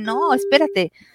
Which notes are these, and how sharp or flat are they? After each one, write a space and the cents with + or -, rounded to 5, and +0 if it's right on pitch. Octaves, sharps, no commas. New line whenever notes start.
G4 +25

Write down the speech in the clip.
No, espérate,